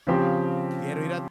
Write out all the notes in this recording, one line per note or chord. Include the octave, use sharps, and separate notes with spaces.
C#3 F3 C4 G4